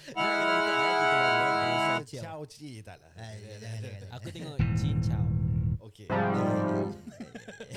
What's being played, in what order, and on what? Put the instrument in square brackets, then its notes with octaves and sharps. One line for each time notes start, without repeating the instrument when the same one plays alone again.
[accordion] G#3 E4 F#5 F6
[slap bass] D#1 G#2 E3
[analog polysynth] G#2 C3 F3 G3